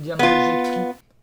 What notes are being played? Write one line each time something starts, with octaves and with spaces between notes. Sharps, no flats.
B3 F4